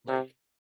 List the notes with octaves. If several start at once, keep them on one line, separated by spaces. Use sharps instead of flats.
C3